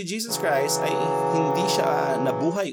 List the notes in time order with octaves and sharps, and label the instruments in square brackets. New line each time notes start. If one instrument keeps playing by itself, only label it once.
[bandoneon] C#3 E3 F#3